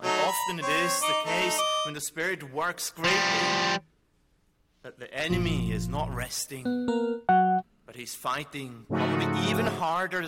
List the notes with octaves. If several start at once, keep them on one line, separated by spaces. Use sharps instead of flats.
F#3 A3 D#4
A#5 B5
C4 C#5
D#4 D#5 D6
A3 D#4
D#5 D6
F3 G3
G1 A#2 F3
B3
A#3 B3 A#4
F#3 F#5
G#2 C#3 F3 A3 D#4 F#4